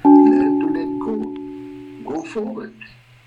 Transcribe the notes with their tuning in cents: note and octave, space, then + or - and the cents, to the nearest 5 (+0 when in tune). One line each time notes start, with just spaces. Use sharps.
D4 -30 F#4 +0 A5 -30